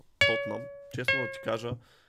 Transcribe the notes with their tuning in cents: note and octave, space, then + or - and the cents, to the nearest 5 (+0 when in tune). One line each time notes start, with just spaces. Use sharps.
C#5 +30
C#5 -45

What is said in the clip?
Тотнам. Честно да ти кажа,